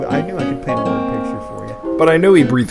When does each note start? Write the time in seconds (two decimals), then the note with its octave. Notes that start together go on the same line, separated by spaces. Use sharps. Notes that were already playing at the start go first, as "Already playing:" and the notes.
Already playing: F#4 A#4 D5 F5
0.10 A#3 C4
0.39 B3 C#4
0.68 C4 C5 D#5 G#5 C#6
0.77 C#4
0.85 A#3 C4
1.83 E4 G4 C5
2.40 A3 B3